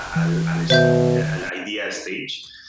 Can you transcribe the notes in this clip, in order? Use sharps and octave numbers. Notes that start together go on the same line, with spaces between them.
E3
B2 D#3 C5 E5 G6